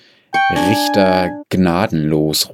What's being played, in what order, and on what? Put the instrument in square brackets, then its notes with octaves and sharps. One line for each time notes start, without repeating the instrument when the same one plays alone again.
[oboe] G5 [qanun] C#6
[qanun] D4 [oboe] G#5